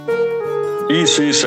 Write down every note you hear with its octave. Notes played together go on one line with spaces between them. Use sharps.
A#4
G#4
A#4